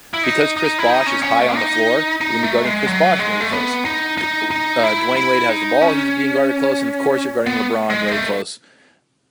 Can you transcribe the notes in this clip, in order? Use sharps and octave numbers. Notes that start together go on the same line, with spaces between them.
E4
D#4
D#4
E4
D#4
C#4
C#4
A3
D#4
D#4
A3
G#3
F#3
G#3
A3
B3
D#4
D#4
D#4
E4
E4
D#4
C#4
B3
G#3
A3